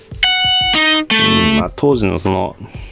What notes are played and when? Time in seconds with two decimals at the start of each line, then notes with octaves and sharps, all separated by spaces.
0.24 F#5
0.75 D#4
1.11 A3